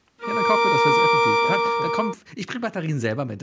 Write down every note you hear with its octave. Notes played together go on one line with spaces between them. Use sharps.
A#4 D6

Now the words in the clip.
Ja, dann kauf mir das fürs Apple TV. da kommen, ich bringe Batterien selber mit.